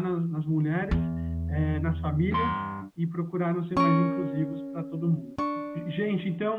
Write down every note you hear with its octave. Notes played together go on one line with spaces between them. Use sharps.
E2
G2 C6
C#4 A#4 C#6
D4 C#6